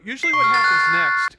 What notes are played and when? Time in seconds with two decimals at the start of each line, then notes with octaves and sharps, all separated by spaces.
0.23 C7
0.33 C#6
0.44 F6
0.54 A6
0.64 F#6